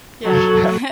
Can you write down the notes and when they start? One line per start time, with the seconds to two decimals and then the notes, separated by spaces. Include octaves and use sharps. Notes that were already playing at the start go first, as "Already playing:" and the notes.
0.24 F#3 A4